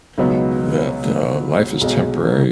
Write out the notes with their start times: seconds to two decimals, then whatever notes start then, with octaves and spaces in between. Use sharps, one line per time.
0.18 C#2 B2 F#3 B3 D#4
1.81 B1 B2 G#3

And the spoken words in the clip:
that uh, life is temporary.